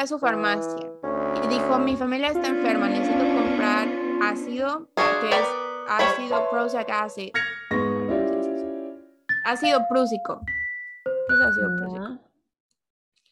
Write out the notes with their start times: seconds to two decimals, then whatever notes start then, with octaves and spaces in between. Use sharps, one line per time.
0.22 E3
1.04 D2 C#4
2.35 B3 C#4 D4 F4
4.97 D4 F4 F#4 G#4
5.31 B3 A#4 D5 G5 B5
5.99 G3 C5 C#5 G5 B5
6.30 B4 C#5 E5 A5 C6
7.34 F6 G#6 A#6 C#7 F7
7.71 G#2 B3 C#6 A#6
8.08 C#4 E4 F4 G4 D5
9.29 A6
9.63 F5
10.48 B6
11.06 C5
11.29 F#6